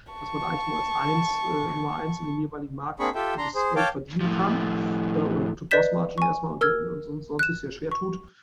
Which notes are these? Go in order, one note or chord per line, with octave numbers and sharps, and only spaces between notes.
A5 C#6
A#3 C4 D4 G#4 B5 C#6
F4 G4 A4 E5 G5
D4 A#5 C6
G#4 C5
C#5 F5 G5 A5 D6
A2 F3
B4 D5 D#5 G6 B6 E7
G#5 C#6
A#4 E6 F6 G#6
F#6 E7
C#6